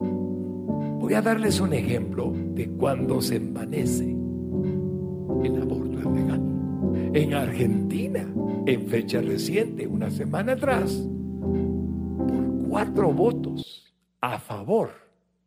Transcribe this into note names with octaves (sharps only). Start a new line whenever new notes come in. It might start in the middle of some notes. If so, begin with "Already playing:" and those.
Already playing: G2 F#3 B3 D4
D3 A3 D4
F#2 E3 G3 D4
F#2 E3 B3
C3 G3 B3 E4
E2 B2 F#3
G2 D3 F#3
E2 C3 F#3 C4 E4
F#2 D3 G3 C4
F#2 F#3 B3 E4
G2 E3 G3
A2 G3 D4
C3 E3 A3
G2 D3 A3
E2 C3 G3
E2 C3 G3
B2 G3 C4 E4
D3 F#3 C4 E4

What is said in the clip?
Voy a darles un ejemplo de cuando se envanece. El aborto es legal. En Argentina, en fecha reciente, una semana atrás, por cuatro votos a favor,